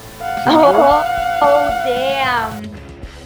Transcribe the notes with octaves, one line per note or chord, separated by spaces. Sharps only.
F5 F#5